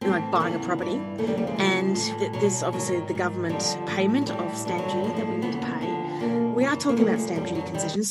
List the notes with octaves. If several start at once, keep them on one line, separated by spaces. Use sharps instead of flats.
A2 E3 C4
A#3
E2 C#3 E3 B3
G2 E3
D#2 C#3 E3 A3
G3
G3
G#3
D2 C#3 F3
A2
E3
E2 B2 F#3
G#2 D#3 F#3
G#2 D#3
F2 D3 F3 G3
A2 F3
F#3
A2 E3 G3
G2 D3 F3
F#3
G3
A2 F3 G#3
A3
D#2 C#3 E3 B3
D2 D3 F3
E2 B2 A#3
F#2 C#3 E3
A#3
E2 C3 F3 A3
G#3
F#2 D3 F3 G3
F#3
D#3 G3